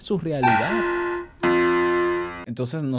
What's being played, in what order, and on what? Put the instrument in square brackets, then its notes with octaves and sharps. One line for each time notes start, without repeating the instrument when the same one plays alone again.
[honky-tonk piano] F#1 A5 [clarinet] G5
[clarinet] F4
[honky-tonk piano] F2 [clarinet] F4